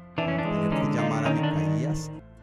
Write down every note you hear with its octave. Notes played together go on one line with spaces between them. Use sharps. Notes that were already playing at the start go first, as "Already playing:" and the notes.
E3 D4
C#4
D4
G#3
D3 C#4 D#4
D3 D#4 F4
D#3 C#4 D#4
D4